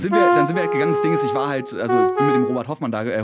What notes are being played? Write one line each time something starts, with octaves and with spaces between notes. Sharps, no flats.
F4
G#4
F#4
G#4